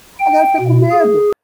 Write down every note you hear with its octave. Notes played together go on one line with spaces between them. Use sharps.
G5
B2
G#4